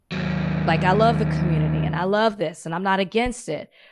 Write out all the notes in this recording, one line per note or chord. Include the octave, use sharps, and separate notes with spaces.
D#2 F#3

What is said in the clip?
like, I love the community and I love this and I'm not against it,